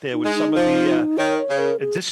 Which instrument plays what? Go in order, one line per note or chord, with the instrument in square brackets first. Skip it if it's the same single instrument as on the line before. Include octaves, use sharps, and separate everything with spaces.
[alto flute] D#4
[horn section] G#3
[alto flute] D#4
[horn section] F3
[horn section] D#3 [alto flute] C#5
[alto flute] C#5
[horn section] C#3
[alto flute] A#4
G#4